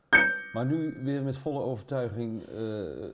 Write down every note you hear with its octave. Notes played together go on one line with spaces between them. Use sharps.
G6 C#7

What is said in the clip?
Maar nu weer met volle overtuiging uh,